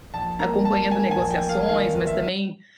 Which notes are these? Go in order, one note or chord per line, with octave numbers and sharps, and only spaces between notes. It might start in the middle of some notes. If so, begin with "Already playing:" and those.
A#1 A5
A#3 A#5
A#3 A5
A#3 G#5
G#5
A#1
G5
A#3
F5
D#3 F5
G1
E5